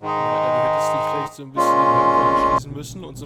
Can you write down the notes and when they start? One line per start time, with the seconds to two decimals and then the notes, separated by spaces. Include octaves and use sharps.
0.02 G#2 D#3 G#3 D#4
1.56 A#2 G#3 C#4 F4